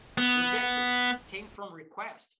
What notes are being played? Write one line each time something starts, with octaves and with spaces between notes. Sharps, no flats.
B3